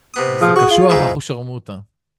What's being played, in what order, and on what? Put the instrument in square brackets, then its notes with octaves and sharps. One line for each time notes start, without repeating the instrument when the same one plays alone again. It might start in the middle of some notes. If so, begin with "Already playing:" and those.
[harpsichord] C3 B3 D#6
[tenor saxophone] F3 [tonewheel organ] G#4
[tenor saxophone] F#4 [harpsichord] C#6 D#6
[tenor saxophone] F4
[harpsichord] G#2 D#4 E4